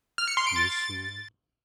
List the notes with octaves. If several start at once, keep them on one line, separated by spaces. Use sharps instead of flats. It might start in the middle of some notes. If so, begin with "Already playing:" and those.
F6
C#7
C6
D7
A6